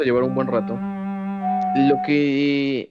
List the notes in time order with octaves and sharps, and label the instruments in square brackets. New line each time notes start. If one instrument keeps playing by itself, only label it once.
[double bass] G3
[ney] F#5